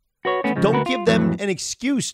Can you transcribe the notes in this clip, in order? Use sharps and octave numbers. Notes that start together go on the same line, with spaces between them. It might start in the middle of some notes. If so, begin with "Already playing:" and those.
F#4 B4 C#5
A3 B3 C#4
C#3 F3 G#3
D2 F#4 A#4 B4
F4
F2 A2 E3 F#3